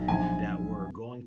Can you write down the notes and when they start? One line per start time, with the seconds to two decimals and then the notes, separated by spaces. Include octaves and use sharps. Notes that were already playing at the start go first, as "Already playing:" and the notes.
Already playing: B1
0.08 A#1 G#5